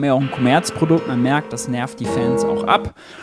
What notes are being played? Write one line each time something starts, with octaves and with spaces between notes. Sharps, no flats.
A3 C4
A#4
E2 E3 G#3 A#4 C#5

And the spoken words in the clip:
mehr auch ein Kommerzprodukt. Man merkt, das nervt die Fans auch ab.